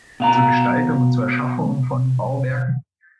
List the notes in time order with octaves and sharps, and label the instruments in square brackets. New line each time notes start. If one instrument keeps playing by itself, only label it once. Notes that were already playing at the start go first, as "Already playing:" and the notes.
[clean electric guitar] B2 F5 A#5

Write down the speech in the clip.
zur Gestaltung und zur Erschaffung von Bauwerken